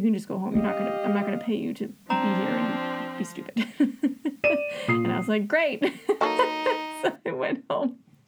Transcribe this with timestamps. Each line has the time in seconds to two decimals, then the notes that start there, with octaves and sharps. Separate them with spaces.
0.55 G#3 C#4 G4 D#5 F5
2.10 F3 C4 D4 A#5
4.44 D5 D#7 E7
4.88 A#2 D#6 C7
6.21 F#3 A#3 D#4 A4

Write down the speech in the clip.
can just go home. You're not going to. I'm not going to pay you to be here and be stupid." and I was like, "Great." so I went home